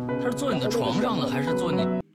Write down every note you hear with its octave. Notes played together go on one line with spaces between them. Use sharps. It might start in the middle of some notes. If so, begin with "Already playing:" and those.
Already playing: B2
C#3 B4
C#3
B3
C#3
B3
C#3
B3 G#4
B4
F#3
F#3
E5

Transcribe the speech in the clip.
他是坐你的床上了，还是坐你，